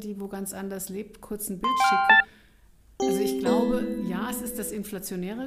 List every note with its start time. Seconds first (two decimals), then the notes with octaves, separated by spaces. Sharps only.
1.64 C6
1.80 G5 F6
2.09 A5
3.00 C4 G4
3.46 G#3 A3 B3 E4 B4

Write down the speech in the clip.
die wo ganz anders lebt, kurz ein Bild schicke. Also ich glaube, ja, es ist das Inflationäre